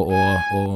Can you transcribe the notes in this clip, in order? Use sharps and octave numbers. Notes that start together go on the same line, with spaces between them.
G#5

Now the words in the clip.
å,